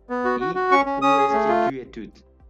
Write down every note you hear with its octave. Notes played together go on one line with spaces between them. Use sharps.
B3
F#4
F#4
F#4
C#4 C#6
C#4
C#4 D#6
G#4
A3
F4